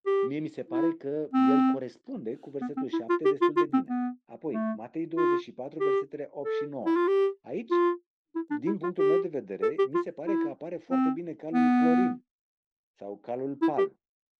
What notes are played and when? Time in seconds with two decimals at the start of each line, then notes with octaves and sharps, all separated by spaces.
0.06 G4
0.70 E4
1.34 C4
2.61 B3
2.77 C4
2.93 E4
3.10 F4
3.25 G4
3.42 F4
3.57 F4
3.73 C4
3.89 B3
4.53 A3
5.17 F4
5.80 G4
6.44 A4
6.86 E4
6.97 F4
7.08 G4
7.71 F4
8.36 E4
8.51 D4
8.67 E4
8.83 F4
8.99 G4
9.62 A4
9.79 G4
9.95 F4
10.27 E4
10.91 C4
11.54 B3
13.62 E4
13.78 G4